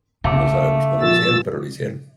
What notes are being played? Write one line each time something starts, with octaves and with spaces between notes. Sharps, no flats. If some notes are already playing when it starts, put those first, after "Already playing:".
C#3 A3 F5 D6
A#2 F3 E6 A6